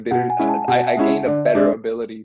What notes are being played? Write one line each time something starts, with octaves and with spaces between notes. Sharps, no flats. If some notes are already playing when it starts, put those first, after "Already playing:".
B2 F#5
G#5
G#3 C#4 E4
A5
B2 F#5
E5
G#3 C#4 E4
D3 D5
E5
G#3 D4